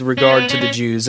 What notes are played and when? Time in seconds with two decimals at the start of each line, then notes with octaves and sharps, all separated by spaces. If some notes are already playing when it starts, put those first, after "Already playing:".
0.18 C#4
0.31 B3
0.50 C#4
0.61 C#4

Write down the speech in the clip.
regard to the Jews.